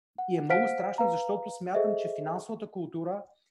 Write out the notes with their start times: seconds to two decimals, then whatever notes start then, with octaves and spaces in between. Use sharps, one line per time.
0.18 F#5
0.50 C5 F5 F#5 F6 B6 D7
0.98 B4 F5 A#5
1.75 G#4 A4 C5 D#5 E5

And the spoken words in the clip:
И е много страшно, защото смятам, че финансовата култура,